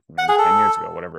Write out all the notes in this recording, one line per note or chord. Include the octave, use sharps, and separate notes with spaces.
F#5
G#4
A4